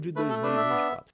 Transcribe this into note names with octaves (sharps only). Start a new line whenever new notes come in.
A3 B4
A4
D4 B4
E5
B3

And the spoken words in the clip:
de 2024.